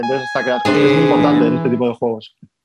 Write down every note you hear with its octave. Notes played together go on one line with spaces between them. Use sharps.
G#5
D2 D4 G#4 G#5
E3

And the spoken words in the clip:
Entonces, está, es muy eh, importante en este tipo de juegos.